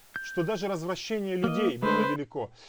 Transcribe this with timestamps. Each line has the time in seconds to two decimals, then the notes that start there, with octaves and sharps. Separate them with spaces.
0.16 G6
1.44 A#3 D#5
1.82 G#3 A3 B4 C5